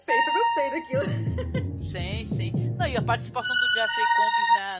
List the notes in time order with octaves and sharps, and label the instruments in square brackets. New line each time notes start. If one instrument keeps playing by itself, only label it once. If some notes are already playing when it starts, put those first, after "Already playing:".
[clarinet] A#5
[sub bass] G2
A2
E2
F#2
G1
C#2
C#2
A2
A#2
D2
A#2
[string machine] F#6
A#5